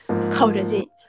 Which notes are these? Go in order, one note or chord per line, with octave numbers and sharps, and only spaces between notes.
G#2 F3 A#3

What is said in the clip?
靠着近